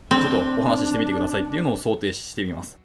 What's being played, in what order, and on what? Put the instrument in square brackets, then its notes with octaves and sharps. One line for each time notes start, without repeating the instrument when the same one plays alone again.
[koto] C4 [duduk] D4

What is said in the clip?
ちょっとお話ししてみてくださいっていうのを想定してみます。